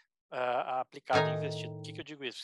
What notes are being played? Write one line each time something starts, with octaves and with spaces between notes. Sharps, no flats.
A2 D#3 D#4 G#5 A#5